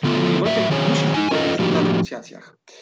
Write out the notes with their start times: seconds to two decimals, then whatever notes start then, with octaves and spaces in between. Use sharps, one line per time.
0.03 D3 A3 B3 F4 A4
0.45 A2 F#3 E5
0.69 D#3 F#3 C4 G#4 C5 C#5
1.14 D#4 G#5
1.31 C#4 F4 A4 B4 D#5
1.59 A2 F3 A#3 D4 F#4 G4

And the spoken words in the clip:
i mówi: Wojtek, musisz mi pomóc na negocjacjach.